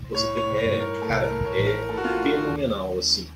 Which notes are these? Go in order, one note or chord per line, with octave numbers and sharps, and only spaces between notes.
A2 C#5
C#5
A2
C#5
A2
A#4
A2 A4
A#4
A2
C#5
A2
A#4
A2 A4
F#4
F4
A2 F#4
F#4